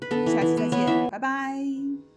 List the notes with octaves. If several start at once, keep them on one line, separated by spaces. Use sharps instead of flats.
B4
B3 A4
E3
E3
B3
B3 C#5
E3 E5